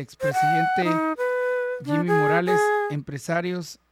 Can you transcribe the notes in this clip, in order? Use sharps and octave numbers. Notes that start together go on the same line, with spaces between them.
C5
F#5
D#4
B4
D4
G#4
G#4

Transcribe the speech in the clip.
expresidente Jimmy Morales, empresarios,